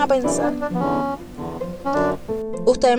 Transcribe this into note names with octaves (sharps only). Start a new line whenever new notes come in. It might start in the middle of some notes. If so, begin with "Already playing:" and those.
F#2 C#3 E3 E4
D4
D4
B3
E2 D3 C#4
E2 D3
C#4
F#2 D3 D4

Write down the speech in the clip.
a pensar? ¿Ustedes